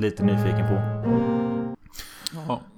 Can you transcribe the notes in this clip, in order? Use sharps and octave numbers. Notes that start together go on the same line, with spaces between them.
A2 G#3
C3 A#3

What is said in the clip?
lite nyfiken på. Ja,